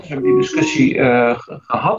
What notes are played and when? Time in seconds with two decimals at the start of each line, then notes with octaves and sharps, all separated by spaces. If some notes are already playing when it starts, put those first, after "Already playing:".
0.21 F#4
0.53 D#4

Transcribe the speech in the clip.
Dus we hebben die discussie uh, gehad.